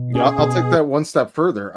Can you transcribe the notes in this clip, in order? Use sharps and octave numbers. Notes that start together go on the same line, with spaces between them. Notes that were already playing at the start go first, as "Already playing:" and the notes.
Already playing: B2
C#4 G#4
B2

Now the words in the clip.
Yeah. I'll, I'll take that one step further.